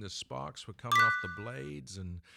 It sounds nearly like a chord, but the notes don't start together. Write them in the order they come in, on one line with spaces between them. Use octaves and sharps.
D6 B6 F#6